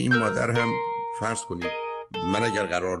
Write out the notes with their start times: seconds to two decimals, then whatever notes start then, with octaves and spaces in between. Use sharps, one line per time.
0.11 A#4 E6 G6
0.55 A#4 C6
1.62 G#4 A#4 D#5
2.14 A4